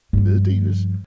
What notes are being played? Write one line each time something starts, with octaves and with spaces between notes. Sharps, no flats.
G2 F3